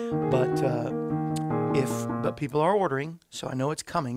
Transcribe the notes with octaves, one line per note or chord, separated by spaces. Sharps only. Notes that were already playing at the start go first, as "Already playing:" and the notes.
Already playing: A#3
D#3
G#4
D#3 F#4
D#3
D#3
A#3
D#3
D#3
A#2 G#4
A#2
A#2
A#2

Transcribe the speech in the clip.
But uh, if but people are ordering, so I know it's coming.